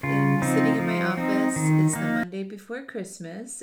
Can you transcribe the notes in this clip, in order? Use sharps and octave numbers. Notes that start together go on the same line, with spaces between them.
C#3 F4
F3 C4 D#4
F3
C4 D#4
D#3
A#3 D#4